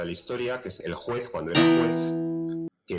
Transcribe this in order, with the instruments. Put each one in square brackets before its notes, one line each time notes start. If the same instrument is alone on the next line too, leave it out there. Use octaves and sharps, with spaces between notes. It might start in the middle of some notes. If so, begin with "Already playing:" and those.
[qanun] E3 B3 G5 A#5